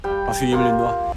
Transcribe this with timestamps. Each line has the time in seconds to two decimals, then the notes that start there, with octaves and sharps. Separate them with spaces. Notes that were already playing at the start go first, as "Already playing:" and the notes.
0.04 G3 G5
0.52 A#3 F4